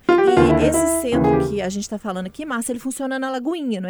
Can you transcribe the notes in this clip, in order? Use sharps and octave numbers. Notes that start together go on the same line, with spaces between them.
F4
G4
F#4
D#2 D3 F4
E4
D#4
E4
D#2 C#3 E3
G#4
G4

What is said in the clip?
e esse centro que a gente está falando aqui, Márcia, ele funciona na Lagoinha, não